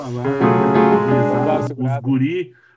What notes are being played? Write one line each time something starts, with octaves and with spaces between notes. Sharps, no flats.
C#3
F#3 A3 F4 G#4
C#3
F#3 A3 F4 G#4
G#3
D4 G#4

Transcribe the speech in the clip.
falar, né, cara? O gurizado, os, os guri,